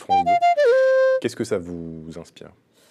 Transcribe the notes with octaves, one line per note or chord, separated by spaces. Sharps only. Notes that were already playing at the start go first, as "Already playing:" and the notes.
G5
F5
F5
D5
A#4
C5